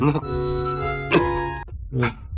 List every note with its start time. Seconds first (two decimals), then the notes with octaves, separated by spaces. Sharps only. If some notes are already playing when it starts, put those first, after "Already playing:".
0.22 C#3 B3 F#4 E6
0.76 G#4 F5
1.11 F4 B4 G#5 A#5 G#6